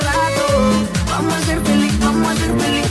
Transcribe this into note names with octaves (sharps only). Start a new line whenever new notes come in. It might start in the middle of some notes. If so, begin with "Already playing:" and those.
C#5
G#3
F3
G#3
D2
A#2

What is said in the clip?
rato, vamos a ser feliz, vamos a ser feliz,